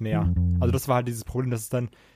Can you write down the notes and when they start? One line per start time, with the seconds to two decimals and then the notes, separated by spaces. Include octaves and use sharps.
0.12 E3
0.24 F2
0.36 F2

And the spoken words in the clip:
mehr. Also das war halt dieses Problem, dass es dann,